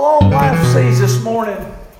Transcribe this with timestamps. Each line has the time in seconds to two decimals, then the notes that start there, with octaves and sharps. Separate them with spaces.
0.20 G2
0.31 D3
0.42 D3
0.52 E3
0.63 B2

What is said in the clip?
along life seas this morning,